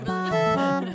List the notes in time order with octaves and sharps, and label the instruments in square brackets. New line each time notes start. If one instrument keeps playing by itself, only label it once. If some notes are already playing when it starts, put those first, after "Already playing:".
[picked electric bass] F#3 [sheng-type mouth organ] F#4
[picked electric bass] E3 [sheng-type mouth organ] A4 E5
[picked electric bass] A3
[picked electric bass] F#3 [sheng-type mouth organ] C#4